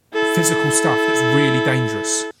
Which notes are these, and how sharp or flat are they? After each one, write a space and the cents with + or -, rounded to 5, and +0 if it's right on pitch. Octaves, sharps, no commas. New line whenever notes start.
E4 -5 A4 -25